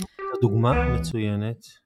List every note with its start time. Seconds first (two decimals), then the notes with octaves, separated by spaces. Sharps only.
0.19 G4
0.72 C#2 E3 B3